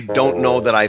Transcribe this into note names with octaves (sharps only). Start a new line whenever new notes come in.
G#2
F2